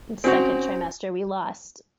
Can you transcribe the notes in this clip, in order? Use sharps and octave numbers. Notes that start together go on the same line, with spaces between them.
C4 C#4 F#4 C5